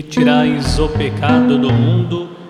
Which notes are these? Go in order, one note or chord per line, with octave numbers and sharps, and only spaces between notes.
B3
E1
G#2
B3
A#2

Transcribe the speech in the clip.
tirais o pecado do mundo,